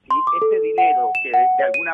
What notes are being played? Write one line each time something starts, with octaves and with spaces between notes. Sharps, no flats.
C6
D6
A4
F#5
E7
F#5
C#5
D#7